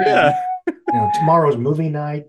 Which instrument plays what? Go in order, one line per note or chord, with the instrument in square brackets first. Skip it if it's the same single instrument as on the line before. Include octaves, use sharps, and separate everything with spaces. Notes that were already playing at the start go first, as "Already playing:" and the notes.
Already playing: [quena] F#5
G#5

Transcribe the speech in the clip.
and- Yeah, You know, tomorrow's movie night.